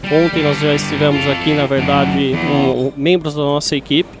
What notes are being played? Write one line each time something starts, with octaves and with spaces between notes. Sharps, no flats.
G3
D3 G3
F4 A4
F#2 D3
E2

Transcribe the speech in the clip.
Ontem nós já estivemos aqui, na verdade, um, um, membros da nossa equipe.